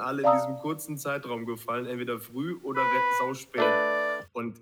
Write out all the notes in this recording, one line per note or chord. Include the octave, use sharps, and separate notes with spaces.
D5 F5 A5 A#5 D#6 E6
B4
A3 D4 B4 D5